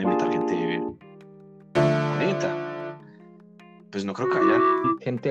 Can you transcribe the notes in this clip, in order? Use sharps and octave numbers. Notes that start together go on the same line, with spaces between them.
A#3 D4 F4 G4 G#4 A5
D3 F3 A3
F#4
E4 D6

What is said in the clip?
a invitar gente bonita. Pues no creo que hayan Gente